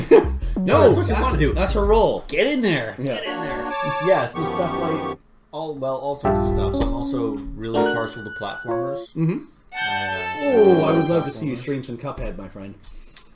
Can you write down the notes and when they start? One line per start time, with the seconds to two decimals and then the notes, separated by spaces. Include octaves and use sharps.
0.24 C2
0.42 E1
0.56 F#3
0.73 F#2
0.90 G2
1.10 C2
1.32 A#1
1.53 A#1
1.68 G#1
1.85 F#1
3.25 A#3 D4 F#4 C#5
3.70 C#5 A5 D6
4.34 F#2 D#3 F3 B3 G4 C#6
6.25 A#1 G2 F4 G4 E5 A5
6.74 C#4
7.74 A3 D4 F#4 A#4
7.86 F#6
8.69 F4 C#5
9.75 F#5 A5 G6
10.13 A4
10.54 F#2 G5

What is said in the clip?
no, that's what you wanna do. That's her role. Get in there. Yeah. Get in there. Yeah, so stuff like all well, all sorts of stuff. I'm also really partial to platformers. Mhm. I, uh, Oh, really I would love to see you stream some Cuphead, my friend.